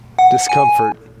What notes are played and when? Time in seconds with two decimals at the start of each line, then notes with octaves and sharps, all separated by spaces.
0.19 F#5
0.49 G#5